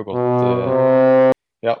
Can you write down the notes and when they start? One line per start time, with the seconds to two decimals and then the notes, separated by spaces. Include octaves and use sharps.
0.14 B2
0.67 C3